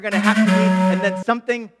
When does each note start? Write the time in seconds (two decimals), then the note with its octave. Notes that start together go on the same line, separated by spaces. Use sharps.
0.12 G#3
0.24 G#3
0.35 A3
0.46 F#3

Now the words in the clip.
going to happen to me. And then something